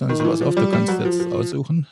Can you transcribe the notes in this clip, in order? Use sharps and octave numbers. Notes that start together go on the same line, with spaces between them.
D#3
D#3
E3
F3
G3
G3
F#3
F3
F3